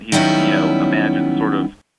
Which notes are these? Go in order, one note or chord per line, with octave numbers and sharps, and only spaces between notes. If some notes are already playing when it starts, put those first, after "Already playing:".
D#3 F#3 G3 B3 C#4 E4